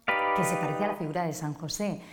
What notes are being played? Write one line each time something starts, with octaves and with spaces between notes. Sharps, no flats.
D#4 G4 B4 D5 F5